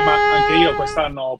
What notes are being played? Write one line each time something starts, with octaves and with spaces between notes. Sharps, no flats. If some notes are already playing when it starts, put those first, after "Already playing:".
Already playing: G#4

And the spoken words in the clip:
ma anche io quest'anno